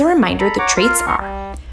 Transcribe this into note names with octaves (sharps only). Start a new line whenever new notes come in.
F#3
A4 A#5 B5
C#5 F#5 A#5 D6
F4 A#4 F5
F#5 A#5 C6 C#6
G3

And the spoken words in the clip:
a reminder, the traits are